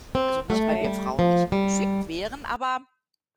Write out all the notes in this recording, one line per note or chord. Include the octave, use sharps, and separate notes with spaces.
C4
A3
G3
F3
G3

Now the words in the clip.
Also nicht, okay. weil wir Frauen nicht geschickt wären, aber